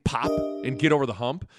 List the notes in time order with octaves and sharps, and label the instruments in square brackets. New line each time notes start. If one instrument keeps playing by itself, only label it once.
[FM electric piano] D4 G4 A#4 D#5 E5